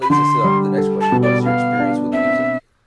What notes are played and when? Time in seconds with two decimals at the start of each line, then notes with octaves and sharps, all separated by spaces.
0.02 B5
0.10 D3 C6
0.44 G3
0.78 A4
1.01 A5
1.12 B2
1.23 D5
1.45 B3 F5
1.80 D4
2.13 C4 E5